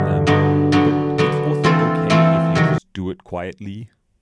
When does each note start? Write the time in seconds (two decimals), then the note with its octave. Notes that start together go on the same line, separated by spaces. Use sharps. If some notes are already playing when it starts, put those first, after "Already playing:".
Already playing: G2 D3 F#3 B3 D#4
0.27 G2 D3 F#3 B3 D#4
0.72 D3 F#3 B3
1.18 D3 F#3 B3
1.64 E3 A3 C4 F4 A4
2.10 E3 A3 C4 F4 A4
2.55 C3 D#3 F#3